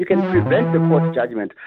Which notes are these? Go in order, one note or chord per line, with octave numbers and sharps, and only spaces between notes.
G3
F#3
G#2
C3
E3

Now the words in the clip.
you can prevent the court judgment.